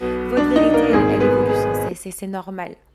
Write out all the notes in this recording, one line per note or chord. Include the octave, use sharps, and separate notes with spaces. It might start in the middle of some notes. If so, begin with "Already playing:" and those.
Already playing: B1 B2 B3
D4 D5
D#4 D#5
A#3 A#4
G#1 G#2 D#3 G#4
B3 B4
G#4